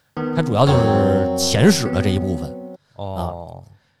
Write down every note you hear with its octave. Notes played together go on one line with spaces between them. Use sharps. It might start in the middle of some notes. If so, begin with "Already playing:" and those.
D#3 B3
F2 F#3 C4 A#4 C#5
B3